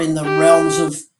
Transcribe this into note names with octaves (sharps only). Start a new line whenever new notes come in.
G4